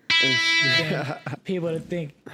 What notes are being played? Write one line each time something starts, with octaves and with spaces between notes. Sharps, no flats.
E4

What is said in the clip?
And shit. Yeah, people to think